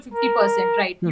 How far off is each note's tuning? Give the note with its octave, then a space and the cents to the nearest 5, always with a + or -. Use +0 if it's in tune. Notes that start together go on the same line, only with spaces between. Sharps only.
A#4 +5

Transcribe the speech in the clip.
50% right Hmm.